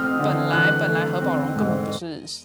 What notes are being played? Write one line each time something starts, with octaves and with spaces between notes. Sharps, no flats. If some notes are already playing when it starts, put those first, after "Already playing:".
Already playing: F3 A3 C4 D#6 F6
D3
E3 F#6
A3
C4
G#2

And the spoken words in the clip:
本来本来何宝荣根本不是